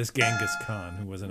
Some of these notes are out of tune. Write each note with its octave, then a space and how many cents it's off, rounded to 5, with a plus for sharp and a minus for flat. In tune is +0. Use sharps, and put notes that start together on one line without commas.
F5 +0 G#5 +40